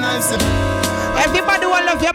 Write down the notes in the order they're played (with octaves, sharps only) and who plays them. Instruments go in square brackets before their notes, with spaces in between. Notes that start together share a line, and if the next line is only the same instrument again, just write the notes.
[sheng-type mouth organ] D#4 E4 C5 C#5